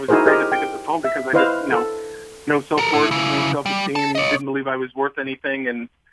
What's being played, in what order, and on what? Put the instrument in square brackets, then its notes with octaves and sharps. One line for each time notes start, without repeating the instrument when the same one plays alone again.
[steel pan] D#4 E4 F#4 G#4 A#4 C5
G4 G#4 A#4 C5 D#5
G5
E5
E4 B4 C5 D#5 F5
A4
[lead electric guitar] A4 A#4
E4 A4
C#3 E4
G3
A4 A5
C#5 D#5